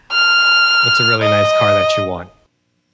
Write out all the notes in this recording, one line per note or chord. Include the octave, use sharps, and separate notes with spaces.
F6
D#5